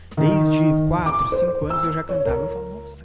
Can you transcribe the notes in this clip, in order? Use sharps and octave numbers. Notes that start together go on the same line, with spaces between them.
D#3
D6
C5
E6
C#5
A#4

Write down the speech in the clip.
Desde 4, 5 anos eu já cantava". Eu falo: "Nossa,